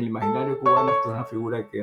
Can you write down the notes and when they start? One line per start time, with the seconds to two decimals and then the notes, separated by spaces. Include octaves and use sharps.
0.22 A4 A5
0.66 C#5 C#6
0.77 A4 A5
0.87 C#5 C#6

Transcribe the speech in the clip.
el imaginario cubano esta es una figura que